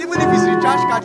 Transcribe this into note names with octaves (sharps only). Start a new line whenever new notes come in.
G#3 F4 F#4
B5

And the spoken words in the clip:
even if it's recharge card